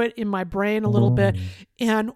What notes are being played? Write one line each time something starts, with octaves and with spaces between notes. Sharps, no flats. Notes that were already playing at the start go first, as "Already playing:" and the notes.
A#2
A#2
B2
A2
F#2